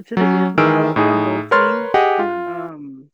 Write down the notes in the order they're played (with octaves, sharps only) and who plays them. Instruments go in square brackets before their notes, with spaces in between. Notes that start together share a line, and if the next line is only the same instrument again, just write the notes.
[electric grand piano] F#3 C#4
D#3 E3 G#4 E6 F6 D7
A2 D#4 G#4
A#4 B4 C#5 C6 F6 A6
G4 G#4 D#5 F#5
F4